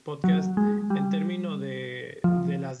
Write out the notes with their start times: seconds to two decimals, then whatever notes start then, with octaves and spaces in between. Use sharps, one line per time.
0.24 F#3
0.57 G#3
0.90 G3
2.24 F3